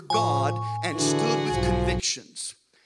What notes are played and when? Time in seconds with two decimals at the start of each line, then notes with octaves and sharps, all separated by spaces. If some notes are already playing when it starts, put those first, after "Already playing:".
0.10 A2 F3 G#5 C#6
0.95 D3 E3 D4 F#4 G#4
1.53 B1 G#2 F3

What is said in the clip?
God and stood with convictions.